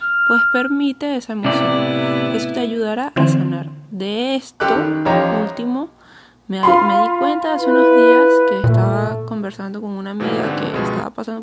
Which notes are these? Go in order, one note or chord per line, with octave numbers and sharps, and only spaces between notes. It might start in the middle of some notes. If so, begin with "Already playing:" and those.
F6
A2 C3 B3 E4 D5
D3 E3 C4
F#1 G4 A4 D6 F#6
D#3
A1 F3 G4 C#5 D#5 A#5
F4 B5 C6
E4 B4
A#2 A3
G#2 B2 E3 F#3 G3 A#3
G#2 D3 E3 A3 C4 D4
C#2 G2 B2 F3 G#3 A3